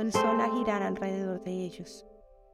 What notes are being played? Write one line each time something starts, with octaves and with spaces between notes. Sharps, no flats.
G#3 A3 C4 C5